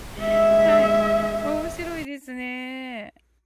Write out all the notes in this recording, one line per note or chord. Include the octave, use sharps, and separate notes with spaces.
G#3 E5